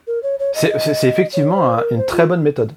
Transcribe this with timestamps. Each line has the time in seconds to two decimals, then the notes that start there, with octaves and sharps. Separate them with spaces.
0.07 A#4
0.23 C#5
0.39 C#5
0.55 D#5
0.70 D#5
1.33 C#5
1.55 C5
1.76 A#4
1.97 C5
2.12 F4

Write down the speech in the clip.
C'est effectivement une très bonne méthode.